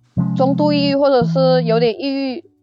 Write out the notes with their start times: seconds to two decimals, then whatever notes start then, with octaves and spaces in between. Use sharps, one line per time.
0.17 C3 F3 G#3 C#4
1.21 E3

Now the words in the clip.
中度抑郁，或者是有点抑郁，